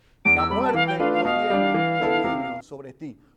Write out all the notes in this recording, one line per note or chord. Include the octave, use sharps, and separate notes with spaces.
E2 D7
E6
C3 G3 B5
A5
E3 F5
G5
A3 D4 F4 B4 F5
F5
B2 F5
G3 D4
E3
B3 E4 A4
C3